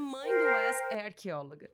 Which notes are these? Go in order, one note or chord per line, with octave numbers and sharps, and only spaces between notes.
A#4 C5 G5